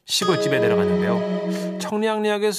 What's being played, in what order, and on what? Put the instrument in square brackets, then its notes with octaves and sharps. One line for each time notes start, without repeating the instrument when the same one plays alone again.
[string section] F#3 E4 D#5 [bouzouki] G#4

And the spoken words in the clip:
시골집에 내려갔는데요. 청량리역에서